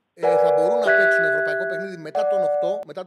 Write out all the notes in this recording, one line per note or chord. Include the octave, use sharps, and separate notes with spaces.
A#4 B4 D5 F#5 G#5
G4 E5 F#6 G#6 B6
D5 F#5